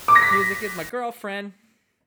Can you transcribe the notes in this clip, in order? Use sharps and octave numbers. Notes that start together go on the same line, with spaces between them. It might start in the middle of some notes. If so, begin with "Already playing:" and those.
D6
A#6
B6